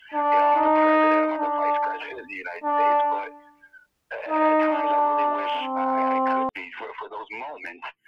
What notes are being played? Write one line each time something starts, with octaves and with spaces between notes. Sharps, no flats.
D4
D#4
D4
D4
D#4
D4
C4